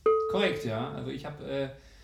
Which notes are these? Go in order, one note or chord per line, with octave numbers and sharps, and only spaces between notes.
A4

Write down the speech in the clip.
Korrekt, ja. Also ich habe äh,